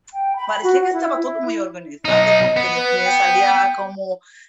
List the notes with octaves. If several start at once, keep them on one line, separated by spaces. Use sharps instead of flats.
G5
B5
B5
F#4
F#5
E4
E4
B1 D#4 D#5
B3
B4
G5